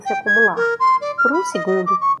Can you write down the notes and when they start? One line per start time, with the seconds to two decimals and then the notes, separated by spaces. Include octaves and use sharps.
0.06 G5
0.26 G#6
0.56 A#4
0.80 C6
1.01 D5
1.18 F6
1.33 B5
1.53 D#5
1.66 D#5
1.86 D6
2.01 C#6